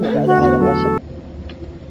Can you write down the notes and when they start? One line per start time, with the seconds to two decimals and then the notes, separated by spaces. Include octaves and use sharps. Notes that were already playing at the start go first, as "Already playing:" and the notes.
Already playing: A3
0.14 D3
0.26 F#4
0.38 E2
0.43 F#4
0.60 F#3 A4